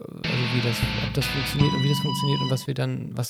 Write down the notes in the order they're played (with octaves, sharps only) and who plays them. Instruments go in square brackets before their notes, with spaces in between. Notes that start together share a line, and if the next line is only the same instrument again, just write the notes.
[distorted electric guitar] G#2 A3 [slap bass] E3
[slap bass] A#1 A2 C#3
[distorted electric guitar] G#2 B3
[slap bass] C#3 F#3 G#3 [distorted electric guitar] B5